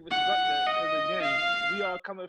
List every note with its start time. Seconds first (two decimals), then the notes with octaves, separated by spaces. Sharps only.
0.11 F#5
0.67 D#5
1.22 F5